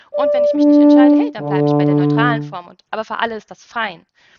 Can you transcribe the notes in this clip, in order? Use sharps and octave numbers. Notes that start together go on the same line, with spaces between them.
D5
D4
D3